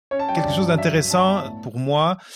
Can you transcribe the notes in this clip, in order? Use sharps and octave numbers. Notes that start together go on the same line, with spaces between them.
C#4 C#5
A5
F#3 G5
D5
G2
F#3
D4 E5
G2
D4 A5
B3
A2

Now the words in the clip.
quelque chose d'intéressant pour moi,